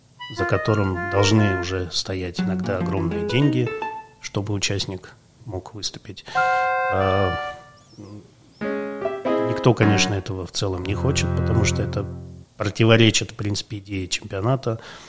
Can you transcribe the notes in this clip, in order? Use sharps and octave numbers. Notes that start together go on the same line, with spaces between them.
B5
F4
D#5
F6
F4
A#4
F4
F#3
A#2
F3
E3
G#3
B4
D#4
A4
A5
C5 F#5 F6
D5
G#3 C#4
G4 E5
C4 E4 G#4 D#5
F#2 D3
F2 C3